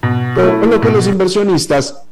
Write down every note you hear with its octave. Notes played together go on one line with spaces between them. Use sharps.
B2
A3 E4
B2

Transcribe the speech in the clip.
con lo que los inversionistas